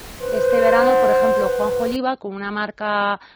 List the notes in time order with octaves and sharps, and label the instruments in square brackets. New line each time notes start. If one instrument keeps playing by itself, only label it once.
[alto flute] B4 [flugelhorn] C5
[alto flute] F#5
B4